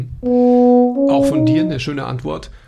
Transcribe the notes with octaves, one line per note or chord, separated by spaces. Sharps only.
B3
C#4
D#4